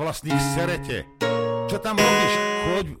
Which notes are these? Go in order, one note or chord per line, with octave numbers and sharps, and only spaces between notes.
C#3
A#2 A#4 C#5
G#3 F#4 B4
F#3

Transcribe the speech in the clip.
vlastných serete. Čo tam robíš? Choď,